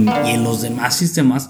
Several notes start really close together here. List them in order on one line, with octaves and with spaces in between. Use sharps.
B3 A#3 D3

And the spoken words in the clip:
y en los demás sistemas